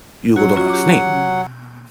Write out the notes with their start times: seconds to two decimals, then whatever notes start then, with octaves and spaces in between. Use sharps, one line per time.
0.36 F#3 F#4 F#5
0.56 C#4 F4 F#4
0.69 G4 D6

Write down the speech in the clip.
いうことなんですね。